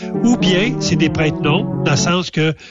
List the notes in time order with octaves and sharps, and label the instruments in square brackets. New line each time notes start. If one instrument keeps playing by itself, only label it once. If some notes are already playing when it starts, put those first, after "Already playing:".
Already playing: [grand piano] F#3 A3
[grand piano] D#3 [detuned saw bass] G3
[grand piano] D#3 [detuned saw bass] G#3
[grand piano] D#3 [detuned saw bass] G3
[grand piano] D#3 [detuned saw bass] G3
[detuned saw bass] F#3
F3
[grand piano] E3 [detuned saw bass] F#3
[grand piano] C#3
C#3
A3